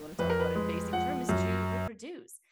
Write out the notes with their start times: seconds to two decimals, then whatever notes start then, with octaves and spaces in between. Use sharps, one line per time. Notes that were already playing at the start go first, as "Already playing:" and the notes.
0.19 F2 B4
0.30 A#4
0.40 B4
0.55 G#3
0.93 F3 F#5
1.29 F#2